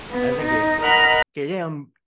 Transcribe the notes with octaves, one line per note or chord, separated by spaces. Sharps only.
B3
D#4
A#4 D#5 F#5 B5 F6